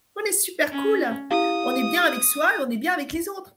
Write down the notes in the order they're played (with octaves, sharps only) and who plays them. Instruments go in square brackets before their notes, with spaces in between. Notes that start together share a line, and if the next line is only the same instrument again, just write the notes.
[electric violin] C#4
[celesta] E4 G4 F5 [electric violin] D#6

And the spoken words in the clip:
On est super cool. On est bien avec soi et on est bien avec les autres.